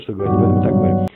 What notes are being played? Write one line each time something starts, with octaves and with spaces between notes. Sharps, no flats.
G4
G2 D#3 F#3 B3 F#4
G2 D#3 F#3 B3